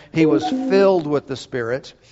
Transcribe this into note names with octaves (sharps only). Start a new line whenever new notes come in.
A#4
D#4
F#5
C4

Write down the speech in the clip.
He was filled with the Spirit,